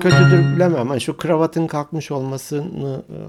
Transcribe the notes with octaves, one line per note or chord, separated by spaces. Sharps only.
C#3 F6 A#6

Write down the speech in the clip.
kötüdür bilemem. Hani şu kravatın kalkmış olmasını